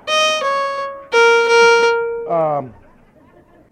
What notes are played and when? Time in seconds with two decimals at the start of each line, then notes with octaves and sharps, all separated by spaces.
0.08 D#5
0.43 C#5
1.13 A#4
1.48 A#4